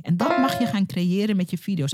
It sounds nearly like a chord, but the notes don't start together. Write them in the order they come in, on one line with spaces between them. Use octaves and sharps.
C#4 E4 F4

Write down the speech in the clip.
En dat mag je gaan creëren met je video's.